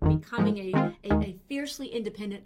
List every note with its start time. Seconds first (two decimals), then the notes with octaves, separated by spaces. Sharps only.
0.02 G1 F2 D#3
0.38 G#2 F3 G#3
0.73 D#3 G#3 C4 F4
1.10 D#2 D#3 G#3